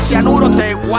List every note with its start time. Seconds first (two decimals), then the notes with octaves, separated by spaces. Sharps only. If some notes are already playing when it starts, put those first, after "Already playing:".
0.10 C#4
0.14 G3
0.19 A#3
0.23 F4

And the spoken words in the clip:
cianuro. Te voy